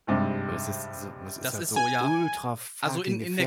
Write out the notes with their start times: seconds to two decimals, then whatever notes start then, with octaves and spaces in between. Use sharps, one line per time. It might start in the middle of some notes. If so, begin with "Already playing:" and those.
0.07 G#1 G2 C3
1.76 G#5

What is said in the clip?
Es ist so, es ist, Das halt ist so, ja. ultra Also in, in der.